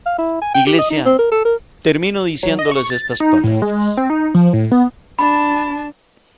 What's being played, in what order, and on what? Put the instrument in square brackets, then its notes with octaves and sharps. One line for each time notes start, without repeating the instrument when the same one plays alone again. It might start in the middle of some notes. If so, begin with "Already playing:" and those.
[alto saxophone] F5
E4
G#5
G5
G4
D#5
D#4
C4
A#4
A4
A#4
[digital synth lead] F#3
D#5
C#6
A6
D#4
A2
G#3
C4
D#4
F3
A2
B3
[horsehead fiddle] D4 A5 [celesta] B5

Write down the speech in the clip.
Iglesia, termino diciéndoles estas palabras.